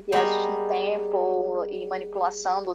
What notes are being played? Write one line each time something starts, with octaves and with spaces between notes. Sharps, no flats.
G3 G#3 A#3 B3 G5 C6